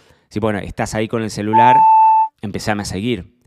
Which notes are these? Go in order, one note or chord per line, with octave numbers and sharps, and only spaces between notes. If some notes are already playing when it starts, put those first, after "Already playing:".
A5